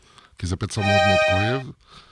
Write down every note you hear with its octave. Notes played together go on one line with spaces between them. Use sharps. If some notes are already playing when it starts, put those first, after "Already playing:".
D#5 G5